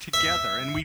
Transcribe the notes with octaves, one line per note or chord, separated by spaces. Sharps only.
E5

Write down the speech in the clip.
together and we